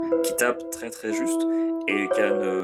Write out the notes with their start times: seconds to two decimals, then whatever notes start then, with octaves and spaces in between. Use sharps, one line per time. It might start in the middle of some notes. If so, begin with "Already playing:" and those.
Already playing: E4
0.12 B4
1.11 E4
1.91 F#4 G#4
2.11 C#5
2.30 B4